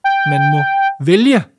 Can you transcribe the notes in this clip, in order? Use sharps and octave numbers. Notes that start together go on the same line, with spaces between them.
G5